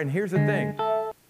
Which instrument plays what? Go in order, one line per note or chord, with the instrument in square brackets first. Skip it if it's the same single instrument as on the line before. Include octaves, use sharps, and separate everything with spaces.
[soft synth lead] D3 [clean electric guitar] G#3
[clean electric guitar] A4 [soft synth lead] E5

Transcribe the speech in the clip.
And here's the thing